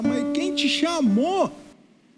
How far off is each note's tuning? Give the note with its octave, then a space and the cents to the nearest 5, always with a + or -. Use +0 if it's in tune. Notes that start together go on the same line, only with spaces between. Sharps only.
D4 -30
D4 +5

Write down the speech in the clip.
Mas quem te chamou?